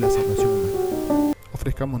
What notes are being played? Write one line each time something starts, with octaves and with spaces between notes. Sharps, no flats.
G4
G4
F#4
D#4
D4